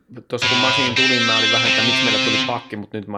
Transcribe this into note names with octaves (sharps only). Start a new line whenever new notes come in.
A2
C4
C3 C4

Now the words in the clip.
tuossa kun Machine tuli, mä olin vähän, että miksi meille tuli pakki, mutta nyt mä